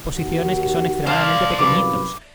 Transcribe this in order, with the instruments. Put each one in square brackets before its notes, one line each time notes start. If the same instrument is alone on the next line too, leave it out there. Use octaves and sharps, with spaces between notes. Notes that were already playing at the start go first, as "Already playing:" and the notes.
[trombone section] D#2 F#4
[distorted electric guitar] C5 D5 [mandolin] F5 A5
[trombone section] C2 F#2 B4 [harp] D6